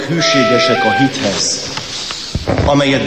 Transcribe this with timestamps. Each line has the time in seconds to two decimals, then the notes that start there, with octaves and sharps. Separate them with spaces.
0.20 E5
0.76 G5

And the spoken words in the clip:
hűségesek a hithez, amelyet